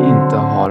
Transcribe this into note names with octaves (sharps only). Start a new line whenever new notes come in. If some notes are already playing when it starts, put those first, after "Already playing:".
Already playing: D3 F#3 C4